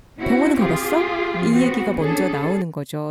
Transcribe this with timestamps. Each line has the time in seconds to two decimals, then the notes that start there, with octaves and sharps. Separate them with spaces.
0.19 C4 C#4 E4 F#4
0.59 F4 G4 G#4
1.53 B3 C4 F#4
1.98 C#4 D4 G#4 A4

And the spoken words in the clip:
병원은 가봤어? 음. 이 얘기가 먼저 나오는 거죠.